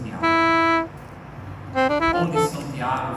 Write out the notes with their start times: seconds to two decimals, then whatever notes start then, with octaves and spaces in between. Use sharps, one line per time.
0.23 E4
1.76 C4
1.89 D4
2.00 E4
2.13 F4
2.35 A4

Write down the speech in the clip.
Tiago onde Santiago